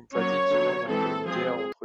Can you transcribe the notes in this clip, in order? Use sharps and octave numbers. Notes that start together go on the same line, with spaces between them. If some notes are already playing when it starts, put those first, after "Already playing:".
F#3 A#3 C#4 C#5
D3 F#3 B3
E3 G#3 C4 A4
F3 G#3 C4 G#4